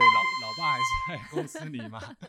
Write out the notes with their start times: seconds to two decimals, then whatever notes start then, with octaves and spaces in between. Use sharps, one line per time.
0.01 C6